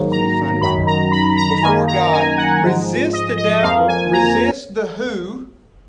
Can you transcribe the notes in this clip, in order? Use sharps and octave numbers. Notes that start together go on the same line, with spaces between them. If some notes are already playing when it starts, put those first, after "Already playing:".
Already playing: G#2 D#3 F#3 A#3
A#5
F#2 D#3 F#3 B5
A#5
B5
A#5
F#2 D#3 A#3 G#5
A#5
G#5
F#5
G#2 F3 G#3
D#5
D#5
F2 F3 A#3 F5
G#5
A#5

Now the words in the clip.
Let me find it here. Before God. Resist the devil. Resist the who.